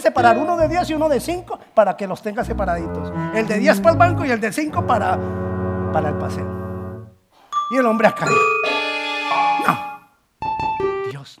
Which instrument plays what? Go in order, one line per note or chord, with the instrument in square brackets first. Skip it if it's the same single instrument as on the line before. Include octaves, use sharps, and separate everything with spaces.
[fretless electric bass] A2 [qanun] F4 D#5
[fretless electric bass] A#1 B2
[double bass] B1
F2
E3
G3
G#1 C#4
F#2 A2
[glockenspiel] D6
[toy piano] G#4 A4 [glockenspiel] F6 D#7
[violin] D4 G#4 [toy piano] D#5
[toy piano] G#5 A#5 C#6
[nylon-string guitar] A5
A5
G4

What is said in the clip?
separar, uno de 10 y uno de 5, para que los tenga separaditos. El de 10 para el banco y el de 5 para, para el paseo. Y el hombre acá dijo, no, Dios